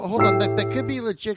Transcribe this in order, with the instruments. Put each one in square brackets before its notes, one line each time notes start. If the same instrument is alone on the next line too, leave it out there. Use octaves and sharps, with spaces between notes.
[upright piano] A2 G4 E6 C7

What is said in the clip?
Well, hold on, that, that could be legit.